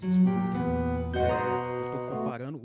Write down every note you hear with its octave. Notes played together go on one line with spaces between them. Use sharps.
F#3
A#2 G4
E2 B3
B2 F#4 C5 D#5 F#5 G6
B2 A#5 C6 D#6
A3 F#4